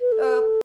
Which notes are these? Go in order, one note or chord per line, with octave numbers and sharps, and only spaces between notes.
B4
A4